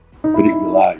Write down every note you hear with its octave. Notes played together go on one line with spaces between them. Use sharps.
D#4
E4
D#4